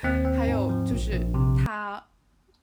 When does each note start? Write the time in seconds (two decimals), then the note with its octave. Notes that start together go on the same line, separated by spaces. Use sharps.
0.03 D#2 C4
0.25 C4
0.47 G#2
0.69 F3
0.91 A#1
1.12 A#1
1.34 C3